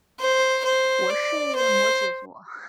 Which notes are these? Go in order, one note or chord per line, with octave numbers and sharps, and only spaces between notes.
C5
C5
D5
C5